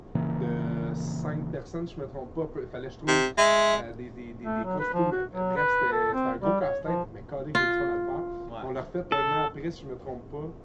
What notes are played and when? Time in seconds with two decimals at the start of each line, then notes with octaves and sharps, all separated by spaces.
0.15 A#1 C#3 E3 A#3
3.08 C3
3.37 G#3 E5
4.43 A3
4.65 F#3
4.80 B4
4.93 F3
5.11 F#4
5.30 F#3
5.56 B4
5.92 A4
6.13 C4
6.41 G3
6.60 C#5
6.83 F3
7.55 F4
9.12 A4